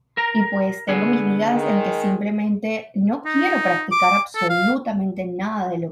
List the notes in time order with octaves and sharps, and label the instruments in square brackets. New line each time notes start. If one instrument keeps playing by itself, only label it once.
[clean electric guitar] A#4 A#5
D3 B3 G#4
[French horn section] D#3 G#3
[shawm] D#4
D6
A4
F5